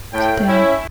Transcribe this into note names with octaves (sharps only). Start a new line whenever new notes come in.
A2 G5
C#4 E4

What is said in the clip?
Så det,